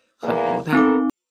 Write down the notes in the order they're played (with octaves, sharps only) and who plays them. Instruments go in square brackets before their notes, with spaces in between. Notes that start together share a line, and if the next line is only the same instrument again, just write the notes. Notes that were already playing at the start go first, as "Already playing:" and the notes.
[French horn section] E2 A#3
[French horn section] B3 A4 A#4 [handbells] C4 D#4 D6